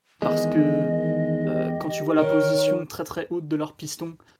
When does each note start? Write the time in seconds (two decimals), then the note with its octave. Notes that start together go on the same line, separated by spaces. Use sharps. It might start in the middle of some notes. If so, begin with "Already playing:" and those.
0.22 E2 D#3 G#3 D#5
0.90 D#3
1.44 G4
2.19 D#3 A#4 C#5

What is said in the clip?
Parce que quand tu vois la position très très haute de leur piston,